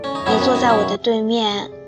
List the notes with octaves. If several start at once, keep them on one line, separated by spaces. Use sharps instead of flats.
C#4
D#4
F#2 D#3 F#3 B3 C#4 E4
C#4
B3 D#4
C#4 E4